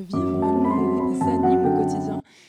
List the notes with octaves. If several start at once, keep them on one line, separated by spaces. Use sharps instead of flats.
F#2 D6
F#2
A5
C4
B5
C6
F#3
C4 B5
F#2 A5
F#3 F#5
D3 G5